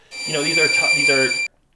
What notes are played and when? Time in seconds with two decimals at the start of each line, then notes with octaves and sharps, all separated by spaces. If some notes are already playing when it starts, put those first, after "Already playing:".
0.16 D7